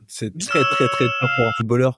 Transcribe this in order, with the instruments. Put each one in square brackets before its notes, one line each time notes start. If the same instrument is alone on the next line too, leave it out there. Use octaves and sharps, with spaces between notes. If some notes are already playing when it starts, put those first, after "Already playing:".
[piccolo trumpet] C#5 [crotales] E6 F6 E7
[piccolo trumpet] F5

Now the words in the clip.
C'est très, très, très dur pour un footballeur.